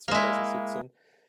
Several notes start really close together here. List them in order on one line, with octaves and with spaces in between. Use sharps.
A#3 G#3 E4